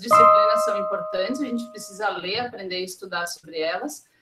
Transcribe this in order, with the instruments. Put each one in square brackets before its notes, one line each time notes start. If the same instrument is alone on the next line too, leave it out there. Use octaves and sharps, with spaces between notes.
[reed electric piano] D#5 C6 E6 [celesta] D#6